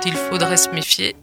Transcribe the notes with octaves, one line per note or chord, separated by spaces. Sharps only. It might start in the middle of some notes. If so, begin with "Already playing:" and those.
Already playing: F#4
C#4
F#4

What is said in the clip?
il faudrait se méfier.